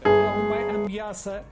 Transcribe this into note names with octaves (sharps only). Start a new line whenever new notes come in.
G1 G#4